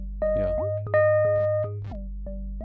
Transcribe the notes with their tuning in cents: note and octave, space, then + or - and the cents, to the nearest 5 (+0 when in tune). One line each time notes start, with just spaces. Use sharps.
D#5 -10
D#5 -25